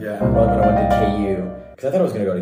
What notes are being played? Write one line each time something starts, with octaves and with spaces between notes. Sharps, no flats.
C2 A#2 G3 C5 D#5
D5 F5
D5 F5
D5 F5
D#5 G5
D5 F5